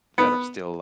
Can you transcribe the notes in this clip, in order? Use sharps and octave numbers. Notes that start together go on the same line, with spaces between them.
B3